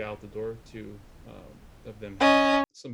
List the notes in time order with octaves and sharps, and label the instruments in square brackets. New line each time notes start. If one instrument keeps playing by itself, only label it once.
[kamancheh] C#4 [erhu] D#5